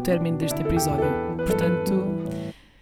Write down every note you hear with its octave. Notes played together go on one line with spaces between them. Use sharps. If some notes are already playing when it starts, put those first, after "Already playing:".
Already playing: B2 B3 G4
B3 D4
B2
D4
D3 E4
E2 A4
G4
E2
A4
B4
B3
E3
B4
G2 A4
B4
G2
G3
E3
A2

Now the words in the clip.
término deste episódio. Portanto,